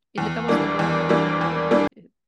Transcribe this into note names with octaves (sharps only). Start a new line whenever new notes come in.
E2
E3 G3 A#3 D4
E2
E3 G3 A#3 D4
E2
E3 G3 A#3 D4